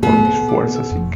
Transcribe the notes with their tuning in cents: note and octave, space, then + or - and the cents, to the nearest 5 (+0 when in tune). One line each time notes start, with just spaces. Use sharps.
B3 +0 A4 -45